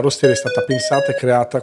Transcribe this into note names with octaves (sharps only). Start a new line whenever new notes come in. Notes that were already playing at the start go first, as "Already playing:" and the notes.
C#5
B4
D#5
C#5